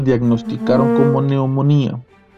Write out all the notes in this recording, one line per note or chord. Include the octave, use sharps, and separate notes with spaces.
A#3
A3
A3
A#3